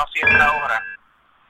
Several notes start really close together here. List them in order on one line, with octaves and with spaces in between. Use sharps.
G#6 D7 E7 G6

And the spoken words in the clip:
así hasta ahora,